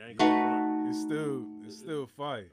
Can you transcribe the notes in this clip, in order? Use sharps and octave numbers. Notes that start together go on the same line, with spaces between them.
A3 D#4 F#4 B4